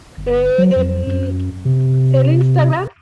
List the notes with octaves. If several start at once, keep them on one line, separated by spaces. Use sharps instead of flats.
G1
F#3
F2
F#2
C3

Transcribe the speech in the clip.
Eh, el, el, Instagram